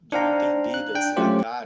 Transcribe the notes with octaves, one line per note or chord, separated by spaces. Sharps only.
D4 D#4 C5 F5 G5 A#5
F#6
D4 G5
F#3 A3 C#4 F4 G4 C5